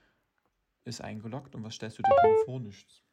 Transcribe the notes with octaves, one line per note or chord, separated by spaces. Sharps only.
G5
C#5
F5
A4